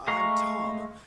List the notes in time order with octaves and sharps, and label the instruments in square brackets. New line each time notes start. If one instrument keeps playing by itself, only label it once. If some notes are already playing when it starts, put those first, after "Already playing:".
[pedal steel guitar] G#3 A3 F5 A#5 C#6